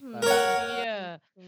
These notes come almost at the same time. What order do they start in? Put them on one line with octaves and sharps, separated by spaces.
A#4 C#5 F#5